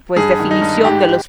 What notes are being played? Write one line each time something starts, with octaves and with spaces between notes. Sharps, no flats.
G2 G#4
D#3
D#4
G2
G#2 G4